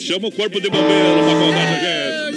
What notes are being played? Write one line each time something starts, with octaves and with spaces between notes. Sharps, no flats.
E3 D#4 A4 D5